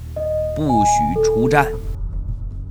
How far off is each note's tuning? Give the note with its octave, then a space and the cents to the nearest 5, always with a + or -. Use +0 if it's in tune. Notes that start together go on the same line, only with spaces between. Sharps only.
D#5 -10
G#5 -5
A4 +0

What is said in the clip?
不许出战。